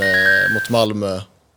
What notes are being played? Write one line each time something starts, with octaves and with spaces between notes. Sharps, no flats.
A#6
G#6
G6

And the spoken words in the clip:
eh, mot Malmö